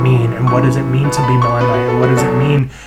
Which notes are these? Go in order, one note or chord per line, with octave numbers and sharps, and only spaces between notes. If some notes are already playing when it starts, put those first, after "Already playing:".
Already playing: F#2 C#3 E3 C#6
F#2 C#3 E3 C#6
B2 B3
A5
B5
C#6
B2 B3 B4
F#4
A4
F#4
E2 B2 F#3 A4